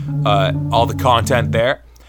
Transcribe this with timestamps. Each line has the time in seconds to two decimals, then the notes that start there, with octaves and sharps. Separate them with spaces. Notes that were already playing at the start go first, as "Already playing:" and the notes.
Already playing: D3
0.08 C#4
0.31 F#2 C#4
0.54 D4
0.77 F#2 C#4
1.23 D3 A3